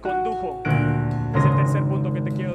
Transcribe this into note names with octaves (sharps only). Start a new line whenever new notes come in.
F#4
D2 A#2 F#6 A#6 D7
G#1 C#3 A#4 C6 D#6 A#6